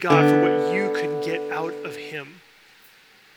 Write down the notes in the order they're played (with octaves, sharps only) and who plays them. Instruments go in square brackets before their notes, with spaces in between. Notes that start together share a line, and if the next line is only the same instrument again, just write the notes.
[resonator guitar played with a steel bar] D3 B3